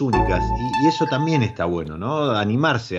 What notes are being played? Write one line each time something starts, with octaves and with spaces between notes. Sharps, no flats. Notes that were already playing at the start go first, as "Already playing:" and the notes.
A1 A2 F#3 A5
A5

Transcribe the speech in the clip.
únicas y, eso también está bueno, ¿no? Animarse